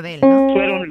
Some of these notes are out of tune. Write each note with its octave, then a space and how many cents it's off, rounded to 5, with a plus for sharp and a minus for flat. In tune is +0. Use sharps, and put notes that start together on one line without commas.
C#4 -45